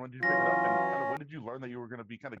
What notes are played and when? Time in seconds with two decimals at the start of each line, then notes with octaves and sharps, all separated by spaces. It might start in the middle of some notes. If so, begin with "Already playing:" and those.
0.23 E3 F#3 C#4 F4 A#6